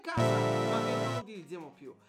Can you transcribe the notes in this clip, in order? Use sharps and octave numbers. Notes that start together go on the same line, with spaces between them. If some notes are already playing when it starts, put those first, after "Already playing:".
A#2 D3 F3 G3 E5